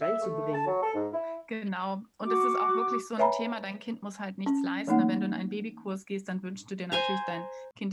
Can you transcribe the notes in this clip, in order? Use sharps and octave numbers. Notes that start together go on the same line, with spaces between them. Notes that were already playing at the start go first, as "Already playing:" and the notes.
E5
A3
A5
F#3
A4
G#2
E4
F#4 D6
B4 C#5 E5 G#5 A#5 B5
C#4
E3 A3 A#3 D#4 F#5
C5 G#5 A#5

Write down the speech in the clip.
reinzubringen. Genau. Und es ist auch wirklich so ein Thema, dein Kind muss halt nichts leisten. Wenn du in einen Babykurs gehst, dann wünschst du dir natürlich, dein Kind